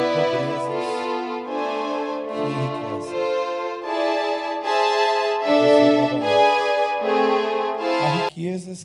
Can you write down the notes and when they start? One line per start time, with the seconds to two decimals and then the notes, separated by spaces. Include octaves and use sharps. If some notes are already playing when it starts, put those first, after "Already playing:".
Already playing: B3 E4 B4 D5
0.68 B3 F4 A4
1.47 A3 D4 A4 C5 G#5
2.26 A3 D4 F4
3.05 F4 A4 C5
3.84 E4 G#4 D5 A5
4.64 G#4 C5 E5 A5
5.43 D4 A4 E5
6.22 G#4 B4 D5 G#5
7.01 A3 C4 G#4
7.80 E4 G#4 C5 F5 A5